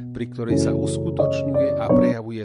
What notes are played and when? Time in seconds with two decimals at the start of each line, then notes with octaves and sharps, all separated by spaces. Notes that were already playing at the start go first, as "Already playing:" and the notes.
Already playing: B2
0.48 F#2 C#3 E3 A3 C#4
1.19 C#5 D#5
1.54 D5
1.89 B2 F#3 B3 D4 C#5